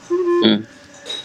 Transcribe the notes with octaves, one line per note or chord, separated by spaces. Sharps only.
F4
F#4
F4